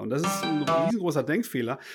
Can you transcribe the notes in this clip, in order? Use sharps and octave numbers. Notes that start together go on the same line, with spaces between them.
G3
G5
E3